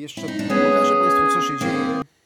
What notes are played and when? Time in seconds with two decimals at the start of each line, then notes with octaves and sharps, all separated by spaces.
0.17 E4
0.28 D#4
0.39 D4
0.50 B3 C#4 G#4
1.61 A#3 C4 G#4